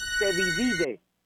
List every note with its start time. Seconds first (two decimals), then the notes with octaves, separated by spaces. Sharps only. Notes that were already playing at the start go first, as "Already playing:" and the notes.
Already playing: F#6 A#6
0.12 C#7
0.44 C7